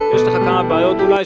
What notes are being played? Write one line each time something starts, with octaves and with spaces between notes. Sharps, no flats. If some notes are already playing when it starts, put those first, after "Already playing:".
Already playing: D4 A4 B4
B2
G3
E4
G4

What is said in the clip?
יש לך כמה בעיות אולי,